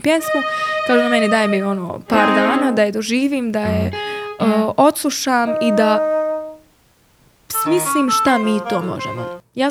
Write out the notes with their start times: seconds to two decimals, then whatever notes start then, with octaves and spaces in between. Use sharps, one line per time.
0.21 D#5
2.11 C4 D#4 G#4
3.65 F#2
3.93 G#4
4.42 G#3
5.47 D#4
7.54 A4
7.66 D#3
7.85 C#4
8.08 A4
8.27 C5
8.43 F3
8.65 A#3
8.79 A2
8.99 C5
9.16 F3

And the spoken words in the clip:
pjesmu. Kaže, on meni daj mi ono par dana da je doživim, da je uh, odslušam i da smislim šta mi to možemo. Ja